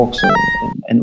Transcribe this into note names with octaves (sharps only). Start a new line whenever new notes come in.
G#6
G5
E5
A#5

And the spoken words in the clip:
också en,